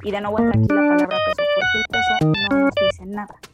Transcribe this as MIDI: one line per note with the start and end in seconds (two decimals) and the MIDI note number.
0.38 0.51 58
0.54 0.66 45
0.70 1.04 62
1.11 1.32 75
1.38 1.60 74
1.61 1.85 78
1.94 2.19 78
2.21 2.34 51
2.35 2.47 81
2.51 2.69 61
2.77 2.90 74